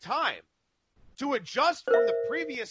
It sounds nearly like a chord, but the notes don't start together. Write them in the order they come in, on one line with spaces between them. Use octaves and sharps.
C5 A#4 E5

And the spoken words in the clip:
time to adjust from the previous